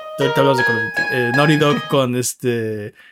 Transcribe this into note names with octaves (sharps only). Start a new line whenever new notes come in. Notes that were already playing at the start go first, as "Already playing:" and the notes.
Already playing: D#5
A#4
G#5
G#5
G#5
D#5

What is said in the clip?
ahorita hablamos de Call of Duty, eh, Naughty Dog con este,